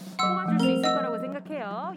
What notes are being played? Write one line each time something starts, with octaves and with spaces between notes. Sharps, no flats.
F#3 F#5 C6 E6
F3 A3
C4 A#4 C5 F7
D#5 F#5 E6